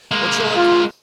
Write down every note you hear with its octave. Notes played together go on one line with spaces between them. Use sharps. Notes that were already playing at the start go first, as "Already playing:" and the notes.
G#3 A#3
F4